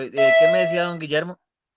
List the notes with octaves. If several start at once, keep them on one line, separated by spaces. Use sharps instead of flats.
E5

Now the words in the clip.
Eh, ¿qué me decía don Guillermo?